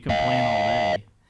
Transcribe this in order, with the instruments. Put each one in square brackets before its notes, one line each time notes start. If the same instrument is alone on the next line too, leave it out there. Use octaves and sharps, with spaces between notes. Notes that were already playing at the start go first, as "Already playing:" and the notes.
[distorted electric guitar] D#5 F5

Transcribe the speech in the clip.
can plan all day,